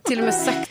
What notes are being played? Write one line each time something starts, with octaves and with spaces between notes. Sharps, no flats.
G4
E3 F#4
C#3 E4
F#4